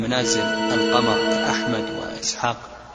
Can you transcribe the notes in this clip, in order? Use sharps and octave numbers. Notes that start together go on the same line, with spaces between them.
A3 E4 A#4 E5 F#6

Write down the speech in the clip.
منازل القمر كأحمد وإسحاق